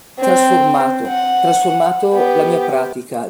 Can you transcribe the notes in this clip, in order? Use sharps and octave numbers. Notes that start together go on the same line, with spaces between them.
C4
F#5
B3 G4